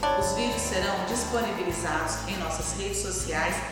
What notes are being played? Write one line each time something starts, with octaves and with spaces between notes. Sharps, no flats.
C4 D4 E4 C#5 A5